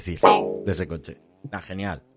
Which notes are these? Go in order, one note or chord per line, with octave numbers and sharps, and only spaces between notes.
F#2 D#3 G#3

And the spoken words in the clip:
decir Sí, de ese coche. Ah, genial,